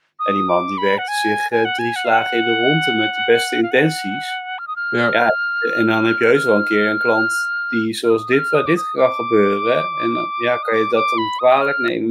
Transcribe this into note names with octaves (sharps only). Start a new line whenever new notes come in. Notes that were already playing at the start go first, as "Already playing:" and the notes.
D#6
D6
B5
F#5
G#5
G#5
F#5
G#5
F#5
F5
F#5
F5
F#5
F6
D#6
F6
F6
F6
D#6
F6
D#6
D6
D#6
D6
D#6
D6
D6
B5
D#6
F6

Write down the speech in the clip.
En die man die werkte zich drie slagen in de ronde met de beste intenties. Ja. ja. En dan heb je heus wel een keer een klant die zoals dit, waar dit kan gebeuren. En ja, kan je dat dan kwalijk nemen?